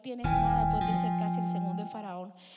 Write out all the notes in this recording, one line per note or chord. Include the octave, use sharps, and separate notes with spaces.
D#1 E3 G5 G#5 F6
F3